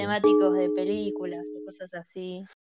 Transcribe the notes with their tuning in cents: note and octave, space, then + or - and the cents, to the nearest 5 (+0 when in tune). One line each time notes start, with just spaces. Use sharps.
D#4 -35 G#4 +25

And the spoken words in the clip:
Temáticos de películas, de cosas así.